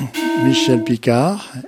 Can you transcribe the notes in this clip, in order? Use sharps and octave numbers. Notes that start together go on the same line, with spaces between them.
D#4 E4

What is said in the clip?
Michel Picard,